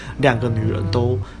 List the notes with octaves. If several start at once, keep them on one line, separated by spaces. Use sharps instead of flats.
G2 D#3
E3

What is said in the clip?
两个女人都，